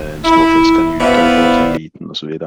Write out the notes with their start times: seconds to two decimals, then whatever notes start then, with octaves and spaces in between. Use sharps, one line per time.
0.25 E4
1.00 B3 E4 C5 D5 E5 F5